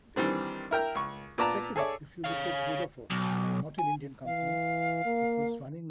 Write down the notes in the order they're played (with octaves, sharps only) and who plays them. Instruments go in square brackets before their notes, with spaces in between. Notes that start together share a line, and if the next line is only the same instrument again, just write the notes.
[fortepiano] D#3 E3 G3 C4 D4
E4 A#4 G5 A#5
C#2 C#6
A#2 B3 D5 A5 A#5
G#4 A4 C#5 D5 E5
[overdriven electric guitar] C#5 F5
B1
G#5
[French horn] E3 [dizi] F5
[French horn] A#3